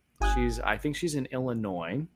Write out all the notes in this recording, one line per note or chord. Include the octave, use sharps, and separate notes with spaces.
G1 G#5 D#6 F#6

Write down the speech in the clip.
She's, I think she's in Illinois.